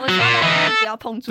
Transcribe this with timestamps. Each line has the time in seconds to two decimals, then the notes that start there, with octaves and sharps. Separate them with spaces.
0.09 F#3
0.20 A#2
0.42 E3 D#4
0.67 A4